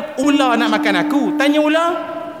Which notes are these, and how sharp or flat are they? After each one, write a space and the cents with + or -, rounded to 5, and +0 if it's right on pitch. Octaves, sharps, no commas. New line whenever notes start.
D4 +30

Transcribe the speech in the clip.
Ular nak makan aku. Tanya ular.